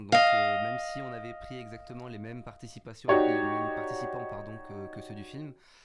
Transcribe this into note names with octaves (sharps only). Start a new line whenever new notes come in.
D#5 F5
D#4 F#4 G4 C#5 D5